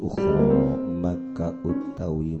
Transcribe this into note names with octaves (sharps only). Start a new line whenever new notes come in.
G3
G#3
A#3
C4
C#4